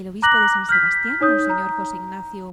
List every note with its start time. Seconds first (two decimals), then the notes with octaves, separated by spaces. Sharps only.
0.22 A#5 D6 F#6 A#6 F#7
0.69 F6 G6 B6
1.21 D#4 C#5 D#6 G6
1.50 A#5